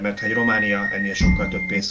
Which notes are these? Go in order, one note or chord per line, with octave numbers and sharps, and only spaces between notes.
A#6
F#3 D4 C7